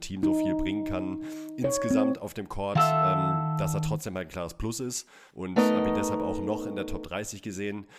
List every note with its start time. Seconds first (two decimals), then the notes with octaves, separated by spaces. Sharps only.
0.23 D#4
1.64 C#5
1.91 C4
2.75 D#3 F4 A4 E5 F#5
5.56 A3 B3 D#4 A#4 D#5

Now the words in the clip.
Team so viel bringen kann, insgesamt auf dem Court, ähm, dass er trotzdem ein klares Plus ist und habe ihn deshalb auch noch in der Top 30 gesehen.